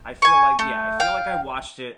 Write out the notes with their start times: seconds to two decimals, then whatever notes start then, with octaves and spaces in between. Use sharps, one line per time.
0.22 G#5 C#6
0.59 A3
1.00 F5 G5